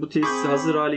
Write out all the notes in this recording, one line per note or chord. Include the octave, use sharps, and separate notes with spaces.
C4 G#4 B5 C#6 D6 G6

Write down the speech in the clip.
bu tesisi hazır hale